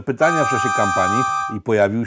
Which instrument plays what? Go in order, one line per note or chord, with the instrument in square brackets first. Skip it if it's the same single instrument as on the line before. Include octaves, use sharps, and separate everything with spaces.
[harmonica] G5 D6 D#6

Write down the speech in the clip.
pytania w czasie kampanii i pojawił